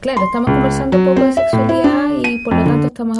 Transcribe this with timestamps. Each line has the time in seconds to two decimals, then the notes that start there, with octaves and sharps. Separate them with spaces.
0.17 C6
0.47 C#2
0.92 F#3
1.16 C4
1.37 E5
1.53 A2
1.69 E4
1.84 D4
2.24 D#7
2.51 F2
2.66 D3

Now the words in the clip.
claro, estamos conversando poco de sexualidad y por lo tanto estamos